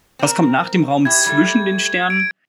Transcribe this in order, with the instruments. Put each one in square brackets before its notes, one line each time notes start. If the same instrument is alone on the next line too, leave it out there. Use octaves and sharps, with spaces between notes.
[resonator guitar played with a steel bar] C4 A#4
[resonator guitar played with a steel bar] E4 G4 [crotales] G#6
[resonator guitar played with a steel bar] G3 A3
[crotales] D7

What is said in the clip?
Was kommt nach dem Raum zwischen den Sternen?